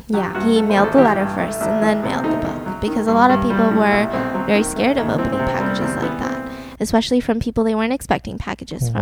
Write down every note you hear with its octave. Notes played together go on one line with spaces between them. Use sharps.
F#3 G4
G2 F#4
A3 A4
C5
A1
A4
E3 G4
G2
A3 E4
A1 E4
E3 E4
C3 B3
C4
A3 D#4
E2
F#3
D#3
G2
G2
G3
A2
B1 E4
B1 C4
F#3 C4
D#3
A3
D#2
E3 C4
C4
C3
C4
G3 C4
E2 C4
E3 B3
C4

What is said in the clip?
Yeah. He mailed the letter first and then mailed the book because a lot of people were very scared of opening packages like that, especially from people they weren't expecting packages from.